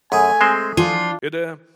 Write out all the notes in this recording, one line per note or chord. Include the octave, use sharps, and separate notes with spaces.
F#2 A3 G#4 G#5
G#3 C4 C5
F3 D4 F4 G#5